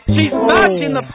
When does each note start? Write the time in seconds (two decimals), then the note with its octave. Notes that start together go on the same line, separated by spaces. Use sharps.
0.08 G#2 G3
0.32 C4 E4 A4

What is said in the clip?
She's marked in the Oh.